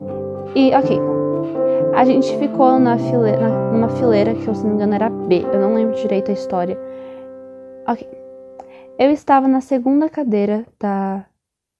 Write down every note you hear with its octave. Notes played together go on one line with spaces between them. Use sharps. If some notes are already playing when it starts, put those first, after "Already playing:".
Already playing: G2 D3 C4
G4
G4
C4
D3
D3
E4
C4
D3
G4
A3
E3
C3
C3
C4
G3
G2
E4
E4
G3
G2
G4
G4
C4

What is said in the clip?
E, ok. A gente ficou na fileira, numa fileira que, se não me engano, era B. Eu não lembro direito a história. Ok. Eu estava na segunda cadeira da